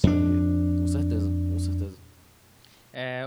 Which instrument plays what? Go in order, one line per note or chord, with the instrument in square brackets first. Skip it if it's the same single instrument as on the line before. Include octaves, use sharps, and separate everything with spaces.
[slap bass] F2 D4